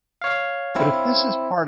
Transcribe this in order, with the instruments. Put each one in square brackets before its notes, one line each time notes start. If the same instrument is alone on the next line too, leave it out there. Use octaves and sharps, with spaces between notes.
[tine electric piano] C#5 F5
[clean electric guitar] C4 E4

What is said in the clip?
But if this is part